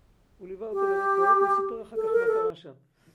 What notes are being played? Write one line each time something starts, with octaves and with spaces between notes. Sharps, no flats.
G4
A4
A#4
A4